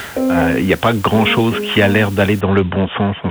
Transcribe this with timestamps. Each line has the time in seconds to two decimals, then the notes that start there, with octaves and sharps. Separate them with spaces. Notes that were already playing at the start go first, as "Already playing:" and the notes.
0.16 C4
1.15 G#3
1.25 A#3
1.52 G#3
1.80 A#3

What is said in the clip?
il euh, n'y a pas grand-chose qui a l'air d'aller dans le bon sens en